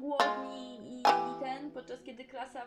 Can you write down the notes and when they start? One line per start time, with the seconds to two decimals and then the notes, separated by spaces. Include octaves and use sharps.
0.20 G#3 F4
1.05 E3 G4 G#5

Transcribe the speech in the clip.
głodni i, i ten, podczas kiedy klasa